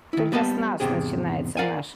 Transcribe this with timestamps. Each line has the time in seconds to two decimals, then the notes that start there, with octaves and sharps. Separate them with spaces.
0.13 D#3 E4
0.32 G3 A#3 B3 D#5 F#5 A5
0.80 E2 G#2 C3 G4 G#4
1.57 A#4 D5 F5 F#5 G#5